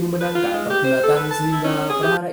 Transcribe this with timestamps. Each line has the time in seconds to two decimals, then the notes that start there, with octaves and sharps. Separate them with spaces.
0.21 B4
0.35 F4
0.53 G#3
0.70 G4
0.84 C5
1.03 A4
1.17 B4
1.31 A5
1.52 E4
1.64 C#4
1.90 G#4
2.03 G4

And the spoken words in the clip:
memenangkan pergulatan sehingga perhara